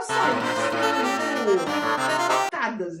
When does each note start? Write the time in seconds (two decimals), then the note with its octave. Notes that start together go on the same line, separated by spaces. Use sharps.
0.09 C3 A4
0.19 G2 A#4
0.32 A2
0.40 A#2 C5
0.56 A2
0.72 A2
0.82 A4
0.93 A4
1.03 G4
1.19 D#4
1.35 D4
1.45 A#3
1.56 C4
1.66 G2 D4
1.82 A2
1.97 C3 C4
2.08 D#4
2.18 F4
2.29 C4 D#4 G4